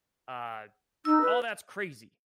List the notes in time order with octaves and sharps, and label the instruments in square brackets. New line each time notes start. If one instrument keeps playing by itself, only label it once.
[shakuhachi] D#4 [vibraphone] E6
[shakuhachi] B4